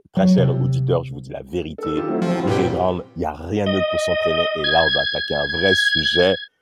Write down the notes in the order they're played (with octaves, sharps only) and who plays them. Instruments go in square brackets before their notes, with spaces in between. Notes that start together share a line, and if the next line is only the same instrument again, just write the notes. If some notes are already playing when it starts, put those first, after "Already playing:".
[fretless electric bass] F#3
C3
[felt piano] A4 E6
D#3 F4 G4
[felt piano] F#3 [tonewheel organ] A3 C4 E4
[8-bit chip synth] F3 [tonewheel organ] C4
[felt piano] F#3 E4
[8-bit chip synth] G2 A#2 G4 [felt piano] B4
[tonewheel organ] D#5
G#6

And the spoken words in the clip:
très cher auditeur, je vous dis la vérité. Le playground, il y a rien de mieux que pour s'entraîner. Et là, on va attaquer un vrai sujet,